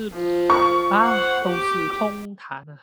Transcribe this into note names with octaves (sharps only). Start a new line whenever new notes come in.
F3
C#6
C5 F#5
G4 D6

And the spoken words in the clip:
是啊，都是空谈啊。